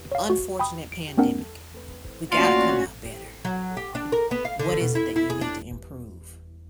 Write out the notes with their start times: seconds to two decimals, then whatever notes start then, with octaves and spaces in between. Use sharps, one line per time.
0.12 C#5 F5
0.30 F#4
0.59 G5 B5 D#6
0.92 D7
1.17 A#3 C4 D4 A#4 F#5
2.32 A3 A#3 C#4 F4 F#4 D5
3.45 F#3
3.77 G4
3.95 D4
4.12 A#4
4.31 B3
4.45 F5
4.59 D3
4.80 B2
4.95 E4
5.16 E4
5.30 G#4
5.41 D4